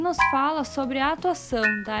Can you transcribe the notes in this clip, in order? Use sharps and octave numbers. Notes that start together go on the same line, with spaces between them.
G5 B5 C6 G#6 B6 D7
F#6 A6 A#6 D#7 E7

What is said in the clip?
nos fala sobre a atuação da